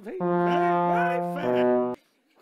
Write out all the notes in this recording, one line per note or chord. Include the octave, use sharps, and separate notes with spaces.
F3
B2